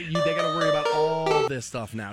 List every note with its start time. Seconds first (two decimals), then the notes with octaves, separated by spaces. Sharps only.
0.15 D5
0.39 D#5
0.61 D5
0.85 A#4
1.26 G4
1.31 A4